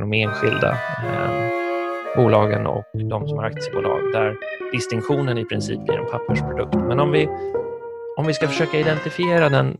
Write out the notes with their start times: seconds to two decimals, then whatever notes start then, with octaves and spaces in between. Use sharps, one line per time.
0.23 F#2 C3 G#3 G5 D#6
0.72 D#5 E5 F#5 A5 B5 D6
1.03 F4 G#4 C#5
2.04 A#3 D5 D#5
2.94 A2
3.21 D3
3.56 B4
3.73 G4
4.42 D#5
4.60 F#4
5.11 F4
5.54 G#1
5.89 A#4
6.29 D2
6.73 F2
7.14 G4
7.54 A#4
8.24 D#5
8.41 C#3
8.56 F4
8.82 B1
8.96 C5
9.23 B5
9.38 G#6